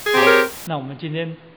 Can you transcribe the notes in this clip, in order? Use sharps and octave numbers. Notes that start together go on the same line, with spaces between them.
C4 G4 G#4 A#4 C#5